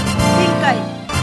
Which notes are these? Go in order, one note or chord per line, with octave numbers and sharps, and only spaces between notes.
A#2 F3 A3 D4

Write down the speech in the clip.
tin cậy,